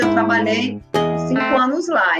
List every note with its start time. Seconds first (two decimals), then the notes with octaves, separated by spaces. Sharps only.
0.02 G#2 E4
0.94 E2 G#4 D#5
1.36 A3 C4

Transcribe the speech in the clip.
eu trabalhei com cinco anos lá.